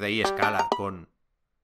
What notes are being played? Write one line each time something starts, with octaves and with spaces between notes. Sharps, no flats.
G3
D4
A#5
B5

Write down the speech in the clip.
de ahí escala con